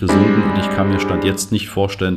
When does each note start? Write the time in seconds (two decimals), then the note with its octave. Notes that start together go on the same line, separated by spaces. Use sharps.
0.09 G3 G#3 C4 D4 E4